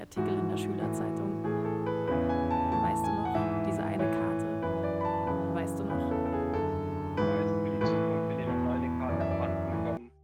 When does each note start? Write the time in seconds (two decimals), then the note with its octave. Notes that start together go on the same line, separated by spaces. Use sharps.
0.16 G#2 E3 F#4
0.80 A2 E3
1.44 A2 E3 G#4
1.65 A4
1.86 B4
2.07 E2 C#3 E3 B4
2.29 G#5
2.51 A5
2.71 A2 E3 A5
3.04 G#5
3.25 F#5
3.35 G#2 E3 E5
3.99 A2 E3 C#5
4.62 F#2 E3 B4
4.83 D5
5.01 B5
5.05 A5
5.26 F#2 C#3 E3 B4
5.90 E2 C#3 E3 B4
6.11 A4
6.25 A4
6.33 G#4
6.53 F#2 D3 A4
7.17 G#2 E3 B4
7.81 A2 E3 B4
8.46 E2 B2
9.09 F#2 E3 D5
9.20 E5
9.31 D5
9.72 A2 E3